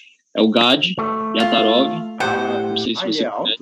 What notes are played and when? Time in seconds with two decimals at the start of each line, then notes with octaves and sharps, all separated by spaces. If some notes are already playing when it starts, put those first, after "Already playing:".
0.99 A3
1.40 F4
2.20 A2 G4 C5 F#5